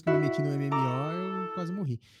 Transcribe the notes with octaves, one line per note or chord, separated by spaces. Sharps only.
E4 F#4 E5
A4 A#5 D6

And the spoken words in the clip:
que eu me meti no MMO eu quase morri.